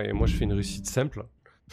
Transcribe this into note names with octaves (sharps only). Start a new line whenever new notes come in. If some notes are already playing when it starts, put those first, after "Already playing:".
D3
E3
F#3
G3